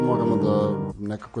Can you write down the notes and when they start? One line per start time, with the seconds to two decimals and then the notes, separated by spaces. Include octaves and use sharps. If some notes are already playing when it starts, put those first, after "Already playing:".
Already playing: D#3 A#4
0.10 G3
0.25 G2
0.40 D3